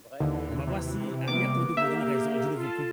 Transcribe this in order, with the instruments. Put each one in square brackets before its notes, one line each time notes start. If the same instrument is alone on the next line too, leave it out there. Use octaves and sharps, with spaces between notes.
[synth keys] D#2 [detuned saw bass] D3 [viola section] E3
[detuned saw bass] C3
[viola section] G3 A#3 B3 [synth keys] D6
[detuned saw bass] A#3 [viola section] G4 G#4 A#4 [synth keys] E5
[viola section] F4 A4 A5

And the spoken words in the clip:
vrai. On va voir si Ali Akondo vous donne raison. Je ne vous coupe